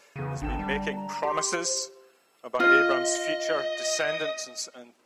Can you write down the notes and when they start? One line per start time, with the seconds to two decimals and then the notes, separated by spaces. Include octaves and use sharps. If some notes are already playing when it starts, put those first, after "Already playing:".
0.16 E2 C#3 D#7
0.42 G#1 D3 G5 A5 E7
0.59 G3
0.96 A#5
1.24 G4 C6
1.64 C5
2.60 F4 D#5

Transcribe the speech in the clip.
has been making promises about Abram's future descendants and, and,